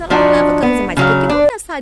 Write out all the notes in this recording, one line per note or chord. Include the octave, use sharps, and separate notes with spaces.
F3 D4 D#4 F#4
B3
C#3 F#3 F5
D4